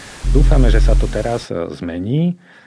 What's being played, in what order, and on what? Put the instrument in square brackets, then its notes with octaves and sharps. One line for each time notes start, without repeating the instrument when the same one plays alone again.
[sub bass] F1